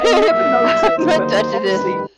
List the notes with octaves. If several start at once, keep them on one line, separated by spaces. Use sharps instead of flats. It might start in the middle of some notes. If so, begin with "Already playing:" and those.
Already playing: D#5
B1 A#2 G3 A#3 E5
D#2 D3 F#3 A#3 D#4 C5
A1 G2 D#3 G3 B4